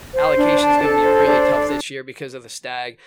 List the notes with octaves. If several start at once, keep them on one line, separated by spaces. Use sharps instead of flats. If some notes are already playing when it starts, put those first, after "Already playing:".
C5
D4
A5
A4
C5
D4